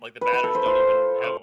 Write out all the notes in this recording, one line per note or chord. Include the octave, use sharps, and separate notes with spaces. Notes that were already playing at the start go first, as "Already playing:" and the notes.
B4
B5
A4
C5
F4